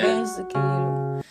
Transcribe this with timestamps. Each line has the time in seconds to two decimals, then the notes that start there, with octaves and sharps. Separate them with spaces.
0.02 F#4
0.54 C#3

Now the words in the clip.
מבין, זה כאילו,